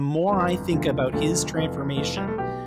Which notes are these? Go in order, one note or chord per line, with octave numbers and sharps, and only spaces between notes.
G1 F2 E3
E1 D2 D3 F3
E1 D2 D3 F3 A3
F1 F2 E3
F1 F2 E3 A3
G3
A3
B1 B2 G4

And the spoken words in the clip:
more I think about his transformation,